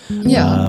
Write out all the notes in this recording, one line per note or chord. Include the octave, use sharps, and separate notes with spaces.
G#3
D#3 B3
D#3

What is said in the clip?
Ja.